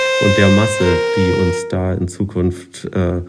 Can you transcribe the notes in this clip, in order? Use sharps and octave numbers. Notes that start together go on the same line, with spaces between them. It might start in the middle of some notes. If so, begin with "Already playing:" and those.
Already playing: C5
A#4